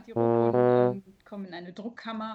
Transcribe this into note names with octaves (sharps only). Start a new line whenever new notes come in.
A#2
B2